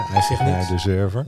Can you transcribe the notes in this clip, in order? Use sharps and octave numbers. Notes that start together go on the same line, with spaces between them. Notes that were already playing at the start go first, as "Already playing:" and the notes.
Already playing: A#5
G#5
F#5